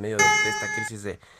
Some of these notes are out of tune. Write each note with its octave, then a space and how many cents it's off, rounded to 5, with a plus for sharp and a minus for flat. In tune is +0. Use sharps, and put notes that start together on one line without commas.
G#4 +40